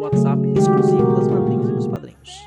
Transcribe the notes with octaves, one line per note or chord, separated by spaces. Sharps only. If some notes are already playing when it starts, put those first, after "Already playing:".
Already playing: G#4
C#3 F#3 A3
D#3 G#3 G4
F#4
G4
F#4
B2 G#3 A#4
G#4
F#4
F4
A#2 G3 A#3